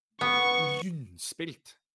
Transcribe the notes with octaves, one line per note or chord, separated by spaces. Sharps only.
B3 C#6